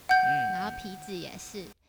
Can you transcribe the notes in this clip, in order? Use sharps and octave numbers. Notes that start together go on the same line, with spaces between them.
F#5 G6